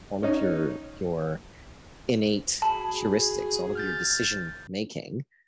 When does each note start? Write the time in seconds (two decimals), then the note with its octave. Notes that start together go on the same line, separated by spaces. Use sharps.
0.23 C#4 D#4
2.62 F#4 G#4 A5 B5
3.75 F6 G6 A6